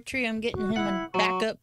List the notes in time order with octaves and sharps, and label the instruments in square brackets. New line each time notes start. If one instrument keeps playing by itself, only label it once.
[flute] F#4
[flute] E4 [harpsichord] F#5
[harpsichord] F#3 [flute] C#6